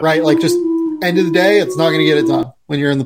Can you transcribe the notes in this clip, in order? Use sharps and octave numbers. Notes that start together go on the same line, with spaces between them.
D#4
E4
F4
E4
D#4
E4
F#4
E4